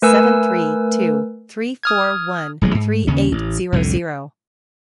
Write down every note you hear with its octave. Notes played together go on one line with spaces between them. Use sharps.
A3 A#4 B4 G#5 E6
D#6 F6 G#6
D#1 A1 F#3 G#3
G#2
D#2 C#3 C#4
A1
C2 F2 A2 D3